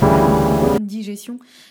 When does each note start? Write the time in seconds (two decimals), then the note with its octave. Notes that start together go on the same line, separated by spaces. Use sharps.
0.02 D2 C#3 E3 G3
0.62 C#3 G3 B3